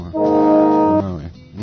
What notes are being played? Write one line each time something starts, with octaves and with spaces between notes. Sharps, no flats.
G#2 D#3 A#3 D#4